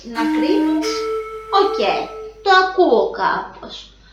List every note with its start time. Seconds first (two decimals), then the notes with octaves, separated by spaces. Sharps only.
0.16 D#4
0.83 A4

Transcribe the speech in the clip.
να κρίνεις, οκ, το ακούω κάπως.